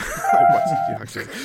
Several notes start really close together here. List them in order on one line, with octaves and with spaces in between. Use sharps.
G5 F5 E5